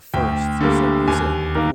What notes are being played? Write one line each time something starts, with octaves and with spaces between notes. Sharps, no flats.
D2 G5
D3 G3 A#3
D#2 G#5
D#3 A#3 A#4